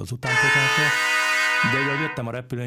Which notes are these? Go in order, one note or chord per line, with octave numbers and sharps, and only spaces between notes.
G#3 B3 D#4 A4
B4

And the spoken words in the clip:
az utánpótlásról, de ugye, ahogy jöttem a repülőn,